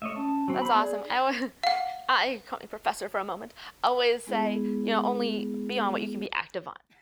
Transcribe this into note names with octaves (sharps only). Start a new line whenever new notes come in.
A3 C#5 D#5 E5
C#4 A5
F#3 C4
B3 C5 B5
G#4 D5
F5 F#5
G#3 B3 E4 G#4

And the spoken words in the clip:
That's awesome. I would, I call me professor for a moment. Always say, you know, only be on what you can be active on,